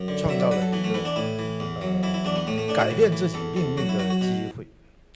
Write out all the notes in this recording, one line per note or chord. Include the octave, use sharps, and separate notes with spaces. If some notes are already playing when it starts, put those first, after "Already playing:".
Already playing: F#2
D3
F#3 E5
D5
F#3 B4
A4
E3 B3
A3
E3 B3
D4
A2 E4
E3
E2
F#3
E3 E4
E4
E2 D4
B3
A2 A3
A3
A2 D4
F#4
E3
E3
E2 A4
E2 A4
F#3 F#4
E4
F#3 F#4
F#4
B2